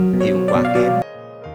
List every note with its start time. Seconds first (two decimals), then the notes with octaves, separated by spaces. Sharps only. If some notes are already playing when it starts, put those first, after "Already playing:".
Already playing: F#3
0.13 B2
0.20 C#5
0.34 F#3
0.48 D5
0.55 B2
0.65 F5
0.75 F#3 D5